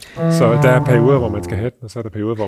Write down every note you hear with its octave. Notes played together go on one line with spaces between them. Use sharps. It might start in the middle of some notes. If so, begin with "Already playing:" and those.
E3
D3
D3
F2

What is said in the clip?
Så der er perioder, hvor man skal have den, og så er der perioder, hvor